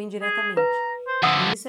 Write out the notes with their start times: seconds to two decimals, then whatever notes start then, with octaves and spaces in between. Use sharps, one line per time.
0.22 G#4
0.57 B4 A#5
1.07 C5
1.23 F2 D3 E5 F#5 D#6